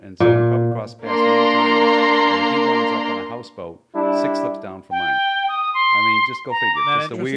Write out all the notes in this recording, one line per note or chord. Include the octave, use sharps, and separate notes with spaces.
A#2
A#3 D4 A#5 C6
G3 D4 E4
G5
D#6
C6
A#5
D6